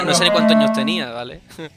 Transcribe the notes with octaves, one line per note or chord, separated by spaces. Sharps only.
F3
A#3
G#3
A3